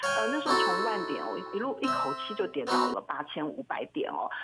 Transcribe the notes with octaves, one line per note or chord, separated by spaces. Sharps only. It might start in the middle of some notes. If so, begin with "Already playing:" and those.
C#5 F5 G5 G#5
C4 D#4 E4 F#4 A4
C4 E5
B3 C4 D#4 F#4 B4